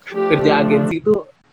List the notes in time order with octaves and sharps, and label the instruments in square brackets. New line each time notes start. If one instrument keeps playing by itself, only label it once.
[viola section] F3 A3 D4 G4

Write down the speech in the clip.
kerja agensi itu